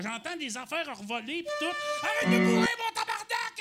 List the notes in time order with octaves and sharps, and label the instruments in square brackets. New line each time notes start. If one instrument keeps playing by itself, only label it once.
[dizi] D5
[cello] F#3 A#3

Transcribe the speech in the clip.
j'entends des affaires revoler, puis tout. Arrête de bourrer, mon tabarnak!